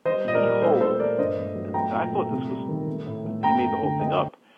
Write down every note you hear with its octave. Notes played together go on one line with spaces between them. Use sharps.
G3 C5 D#5
A#2 D#5
A#4 D5
G3
A3 A4 C5
A#2 A4 C5
A3 A#4 D5
G2 C5 D#5
A3
F#3
A3 G5 A#5
A#2
A3
C3
G3
D#3
A3
A2
A3
F#2 G5 A#5
A3
D3
A3 D#5 G5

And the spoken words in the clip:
He holds, and I thought this was, he made the whole thing up,